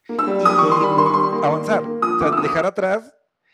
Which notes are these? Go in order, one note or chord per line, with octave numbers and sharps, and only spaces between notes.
A#3
E6
G3
G3 D#6
D#3 C#6
C6
G3 B5
D#3 C6
C#6
G3 C6
A#3
D#3
A#3
A#3
F3 D#6
D2 D6
E6
D2 D#6